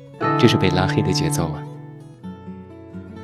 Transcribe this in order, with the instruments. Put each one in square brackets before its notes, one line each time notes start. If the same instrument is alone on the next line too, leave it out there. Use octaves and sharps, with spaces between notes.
[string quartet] D3 [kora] E3 A4 D#5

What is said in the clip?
这是被拉黑的节奏啊！